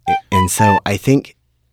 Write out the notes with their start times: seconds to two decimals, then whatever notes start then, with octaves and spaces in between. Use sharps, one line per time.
0.07 G5
0.33 B5
0.59 A5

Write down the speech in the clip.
And so I think,